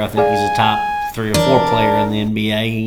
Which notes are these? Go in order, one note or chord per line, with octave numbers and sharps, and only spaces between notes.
G#4 D5 F5 G#5
E3 D4 A#4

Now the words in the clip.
I think he's a top three or four player in the NBA.